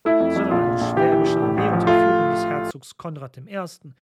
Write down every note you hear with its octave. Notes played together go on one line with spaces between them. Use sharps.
A3 E4
F2
F2
A#1 F4
A#1
A#1
E3 G4
E3
E3
A2
A1
F3
A3 F4